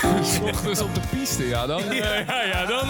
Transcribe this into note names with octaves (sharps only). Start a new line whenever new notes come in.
A#1 F3 G4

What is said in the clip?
s ochtends op de piste, ja. Dan, eh, ja, ja, dan...